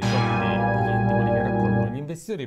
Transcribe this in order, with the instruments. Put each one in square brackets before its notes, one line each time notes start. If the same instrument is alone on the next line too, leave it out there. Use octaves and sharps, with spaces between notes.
[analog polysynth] B1 A#2 G3 G#5